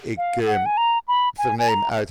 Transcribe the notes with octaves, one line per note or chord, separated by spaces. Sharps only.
F5
F#5
G#5
A#5
B5
G#5
G#5
A#5